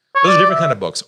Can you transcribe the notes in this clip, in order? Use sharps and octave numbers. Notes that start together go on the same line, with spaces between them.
C#5
D5
E5